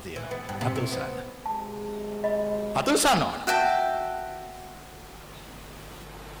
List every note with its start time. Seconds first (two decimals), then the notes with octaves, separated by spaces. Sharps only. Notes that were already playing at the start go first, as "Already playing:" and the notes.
0.16 E3
0.31 B3
0.49 G2
0.61 C3
0.76 E3
0.92 B3
1.46 C3 F#3 G#3 A5
2.24 D#5 B5
3.47 F#4 E5 G5 A5